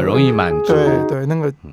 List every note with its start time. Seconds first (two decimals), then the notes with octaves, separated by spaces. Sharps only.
0.14 G#4
0.33 G#4
0.50 G#4
0.69 F#4
0.87 D#4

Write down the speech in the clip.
容易满足，对对，那个